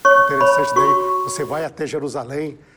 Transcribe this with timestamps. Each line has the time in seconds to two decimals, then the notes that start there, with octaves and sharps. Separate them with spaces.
0.05 C#5 C#6
0.41 C#5 B5
0.76 F#4 C#6